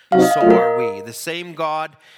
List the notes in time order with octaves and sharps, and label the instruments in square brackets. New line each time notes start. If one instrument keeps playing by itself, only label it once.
[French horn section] C3 F#3 C4 D#4 F#4 [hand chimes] F5
[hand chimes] D#5
F5
[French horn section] F#3 A3 C#4 F4 [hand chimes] D#5
[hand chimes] A#4